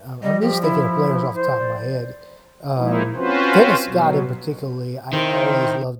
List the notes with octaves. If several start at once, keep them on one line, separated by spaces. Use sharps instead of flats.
G3 D#5
F3 G4
E4
C5
D5
F3 G#3 A#3 D#4 E4
C4 C#4 F4 F#4 B4 C5
B2 F#3
D#3 C4 E4 C5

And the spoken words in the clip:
Um, I'm just thinking of players off the top of my head. Um, Dennis Scott, in particularly, I always loved